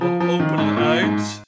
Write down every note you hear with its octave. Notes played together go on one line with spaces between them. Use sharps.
F3
F3
D#3
G#2
A#2
G#2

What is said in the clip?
wat opener uit.